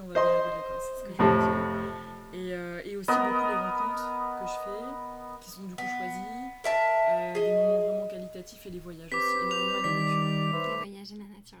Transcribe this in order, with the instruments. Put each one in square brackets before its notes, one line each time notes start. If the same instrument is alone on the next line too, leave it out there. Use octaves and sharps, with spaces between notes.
[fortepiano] C5 D#5 C6
F2 A2 C3
[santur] B3 A#4 D#5
[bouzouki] B3
A#4 E5 A5
G#4 D#5
[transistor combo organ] C4 G4 B4 [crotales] D6 B6
[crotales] F7
[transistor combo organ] D#3 G3 D5 [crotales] B6
[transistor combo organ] B4 C5 E5